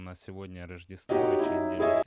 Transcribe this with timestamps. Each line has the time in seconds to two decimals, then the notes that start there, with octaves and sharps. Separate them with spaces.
1.09 D#4 F#4 G4 C#5 D#5
1.39 D#4 E4
1.79 E4 G#4 C#5 D#5 E5